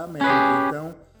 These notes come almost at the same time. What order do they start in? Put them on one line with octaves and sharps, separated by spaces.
C#4 B4 G#4 G4